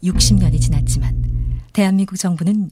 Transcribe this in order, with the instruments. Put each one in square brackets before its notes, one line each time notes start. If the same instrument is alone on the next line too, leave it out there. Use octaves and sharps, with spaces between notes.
[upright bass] E1 A#1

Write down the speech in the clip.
60년이 지났지만 대한민국 정부는